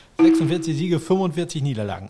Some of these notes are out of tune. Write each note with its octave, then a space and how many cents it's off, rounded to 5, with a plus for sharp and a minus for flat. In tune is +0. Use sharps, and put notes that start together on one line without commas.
E4 -25